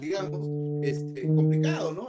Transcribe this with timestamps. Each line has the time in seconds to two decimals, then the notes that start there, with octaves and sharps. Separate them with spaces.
0.18 D3
1.23 D#3